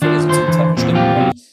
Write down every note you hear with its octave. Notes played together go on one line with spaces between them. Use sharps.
D#3 D4 F4
D3 C5
E3
E2 A#2 C4
F4 G4
C3 F#3